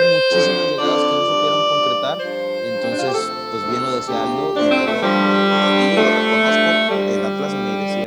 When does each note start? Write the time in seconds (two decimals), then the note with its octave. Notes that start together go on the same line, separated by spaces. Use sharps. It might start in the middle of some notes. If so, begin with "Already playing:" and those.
Already playing: C5
0.31 F2 D3 F3
0.78 F2 D3 F3 D5
1.26 G2 F3
1.72 G2 F3
2.20 G2 F3 C5
2.67 G2 F3
2.82 C4
2.90 D4
2.98 F4
3.06 G4
3.14 D2 C3 F3 A4
3.61 D2 C3 F3
4.08 D2 C3 F3 G4
4.55 D2 C3 F3 D4
4.71 C4
4.88 A3
5.02 G2 D3 F3 G3
5.49 G2 D3 F3
5.97 G2 D3 F3 A3
6.44 G2 D3 F3
6.91 D2 D3 F3 G3
7.39 D2 D3 F3
7.85 D3 F3